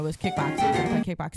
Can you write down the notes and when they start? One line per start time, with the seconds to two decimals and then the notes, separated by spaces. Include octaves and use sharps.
0.24 F#5
0.36 D#3 C#4 F4
0.58 C#3 A3 G5
0.72 E2 C#3 F4 G#4 F#5
0.86 G#3 A#3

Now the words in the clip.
was kickboxing, but if I kickbox